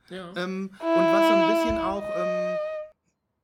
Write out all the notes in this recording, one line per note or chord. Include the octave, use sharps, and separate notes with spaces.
E4
D#5